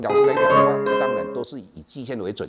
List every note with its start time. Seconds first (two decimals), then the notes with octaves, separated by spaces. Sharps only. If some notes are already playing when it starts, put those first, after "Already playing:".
0.09 G#4
0.24 A4
0.37 C5
0.49 C#3 G#3 C#5
0.86 C5